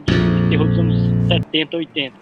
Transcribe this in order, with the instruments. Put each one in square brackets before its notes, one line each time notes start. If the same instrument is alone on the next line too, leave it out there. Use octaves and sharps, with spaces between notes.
[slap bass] A#1 F2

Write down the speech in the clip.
de filme de terror dos anos 70, 80.